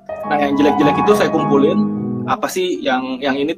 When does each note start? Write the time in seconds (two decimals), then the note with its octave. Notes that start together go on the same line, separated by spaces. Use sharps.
0.09 D#5
0.23 G#2 G#3 C#4 G#5 C#6
0.52 B5
0.60 G#5
0.68 F#5 B5
0.81 F#2 C#3 G#3 G#5 C#6
0.95 G#5 C#6
1.10 D#5
1.38 G#2 D#3 G#3 B3 G#5 C#6
1.97 B2 B3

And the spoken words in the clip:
Nah yang jelek-jelek itu saya kumpulin, apa sih yang yang ini?